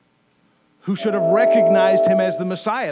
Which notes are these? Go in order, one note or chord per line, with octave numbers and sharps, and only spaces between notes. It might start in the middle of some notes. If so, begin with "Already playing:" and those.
A3 C4 D#4 G4 D5 E5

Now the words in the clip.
who should have recognized him as the Messiah.